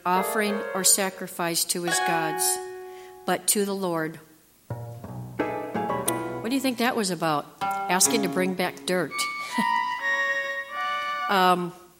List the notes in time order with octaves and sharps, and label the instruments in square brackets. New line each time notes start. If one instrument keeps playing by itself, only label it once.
[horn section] A3 A#3 G#4 A4 D5
A#4 C5 C#5
[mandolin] F#4 G#5
[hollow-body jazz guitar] A#2
B1 F#2
D4 D#4 G#4 A4 B4 E5
A2 F#3 A3 G#4 F5
D#2 B2 G3 C#5 B5
B1 B3 E4 F4 B5
[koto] G3
C#3
[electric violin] D6 C#7
A#5 B5
C#5 A#6
D5 F#5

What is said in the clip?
offering or sacrifice to his gods, but to the Lord what do you think that was about? Asking to bring back dirt. um,